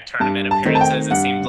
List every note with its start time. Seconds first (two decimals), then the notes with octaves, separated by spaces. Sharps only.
0.20 G2 A5
0.51 A5
0.65 D#3 A3 C4 D#4
0.75 A5
0.81 G5
1.11 G2 F#5